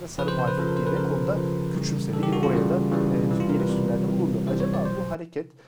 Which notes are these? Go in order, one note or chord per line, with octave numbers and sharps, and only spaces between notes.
C#3 F3 B4
C5
C5
B4
C#3 F3 A4
A#4
C5
B4
C#3 F3 A#4
C#3 F3
C#3 E3 G3
C#3 E3 G3 A4
G4
F#4
F4
C#3 E3 G3
C#3 E3 G3
C3 E3 G3
F4
A#4
B4
C3 E3 G3
C3 E3 G3
C3 E3 G3 C5
C#5
D5
B2 F#3 C5